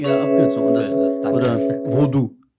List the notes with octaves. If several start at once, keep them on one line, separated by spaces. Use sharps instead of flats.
C#4 G#4 B4 C#5 E5